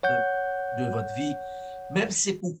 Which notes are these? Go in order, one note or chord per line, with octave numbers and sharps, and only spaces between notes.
C#5 F#5 G6